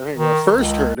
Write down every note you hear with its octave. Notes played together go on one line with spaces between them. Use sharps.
D#3
C#2